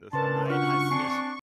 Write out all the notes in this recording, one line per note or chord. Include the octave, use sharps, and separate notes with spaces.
C#3 C#4 D4 A#4 B4 A5 C6
D4 F4 F#4 F#5 C#6 F6
C4 D4 G#5 C7